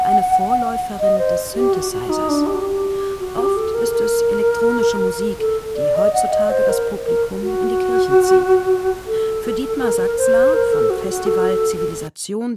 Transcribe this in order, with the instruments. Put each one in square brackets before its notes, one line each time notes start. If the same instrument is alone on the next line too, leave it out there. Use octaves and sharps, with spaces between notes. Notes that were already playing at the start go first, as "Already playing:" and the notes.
Already playing: [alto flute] F#5
D#5
C5
G4
F#4
F#4
D#4
D4
G4
F#4
G4
F#4
G4
A4
A#4
A#4
A4
D5
D#5
F#5
D#5
C5
A#4
A#4
F#4
A4
A#4
C5
A#4
A4
F#4
F#4
A4